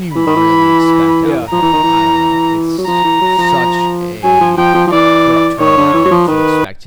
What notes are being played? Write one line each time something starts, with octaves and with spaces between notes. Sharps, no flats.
E3 B5
D#3
E3
F3 A#5
E3
D#3
E3
F#3
F3 A#5
E3
F#3
F3
F#3 G#5
F3
F3 G5
F3
F3
E3 D5
D#3 C#5
D3
E3
F#3
F3
D#3 B4